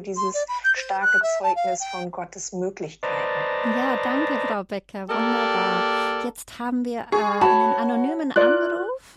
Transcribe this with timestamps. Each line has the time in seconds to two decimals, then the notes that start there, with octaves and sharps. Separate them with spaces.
0.16 C6
0.33 D5
0.48 B5
0.64 G6
0.76 C5
1.01 F#6
1.22 E5
1.43 A5
1.55 F5
1.79 G5
3.03 B4 C5 D5 D#5 A5 A#5
5.09 A#3 G4 A4 A#4 D5
7.12 G#4 C#6
7.41 F#4 C#5 A5 B5
8.36 F4 A#4 D5 F#6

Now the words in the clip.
dieses starke Zeugnis von Gottes Möglichkeiten. Ja, danke, Frau Becker. Wunderbar. Jetzt haben wir äh, einen anonymen Anruf